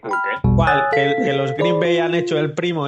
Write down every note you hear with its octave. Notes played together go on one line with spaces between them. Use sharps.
G5 B5 F6
A#1 E2 B2 G3
C#5 G#5 D#6 E6 F#6 A6
A4 F5 B6
G#4 C5 D5 B5
F4